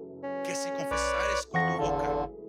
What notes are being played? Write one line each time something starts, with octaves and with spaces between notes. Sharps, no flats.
C#4
B1 B4 C#5 D5
F2 E3 F3 F#5 C#6 A#6
G1 E2 D3 A4 F5